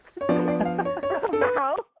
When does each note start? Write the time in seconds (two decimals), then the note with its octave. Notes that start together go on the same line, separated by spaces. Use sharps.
0.21 C#5
0.29 F3 B3 D4 D5
0.48 D5
0.65 F5
0.85 C#5
1.03 C#5
1.33 A4
1.41 B4